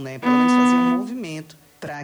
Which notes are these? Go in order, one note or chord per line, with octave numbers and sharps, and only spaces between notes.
B3